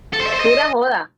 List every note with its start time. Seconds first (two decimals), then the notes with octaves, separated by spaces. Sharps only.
0.13 A4
0.20 C5
0.27 E5
0.33 C5
0.40 D#5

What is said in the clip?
pura joda.